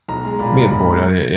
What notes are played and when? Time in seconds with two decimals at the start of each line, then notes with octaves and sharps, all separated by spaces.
0.08 B1 A#5
0.24 G#3
0.39 A#2 B5
0.55 B1 A#5
0.71 B1 B5
0.86 G#3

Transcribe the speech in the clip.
medborgare